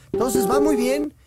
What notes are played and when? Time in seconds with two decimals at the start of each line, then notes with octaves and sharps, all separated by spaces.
0.14 G4
0.35 G4
0.53 G#4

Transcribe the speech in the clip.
Entonces, va muy bien.